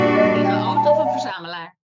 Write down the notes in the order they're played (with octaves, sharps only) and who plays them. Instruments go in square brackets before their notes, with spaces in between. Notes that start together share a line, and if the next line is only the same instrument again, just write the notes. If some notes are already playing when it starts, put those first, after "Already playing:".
Already playing: [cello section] A#2 G3 D4 F#4
[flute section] D#5
G5
A5
A#5
A5
D5
D#5
F#5